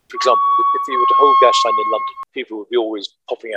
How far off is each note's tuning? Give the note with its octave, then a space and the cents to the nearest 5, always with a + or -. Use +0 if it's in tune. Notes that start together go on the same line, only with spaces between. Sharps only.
C#6 +20
C#6 -40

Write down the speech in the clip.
For example, if you were to hold Gastein in London, people would be always popping